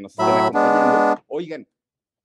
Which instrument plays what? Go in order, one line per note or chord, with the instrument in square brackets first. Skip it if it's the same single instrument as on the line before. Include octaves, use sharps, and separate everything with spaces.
[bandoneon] A2 F#3 E5 B5
G#3 B3 D4